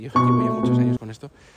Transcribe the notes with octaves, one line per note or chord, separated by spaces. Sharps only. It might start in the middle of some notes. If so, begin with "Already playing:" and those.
B2 C#6
A3
B2